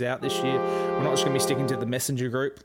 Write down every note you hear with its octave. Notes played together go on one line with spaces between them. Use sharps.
F3 G#3 G4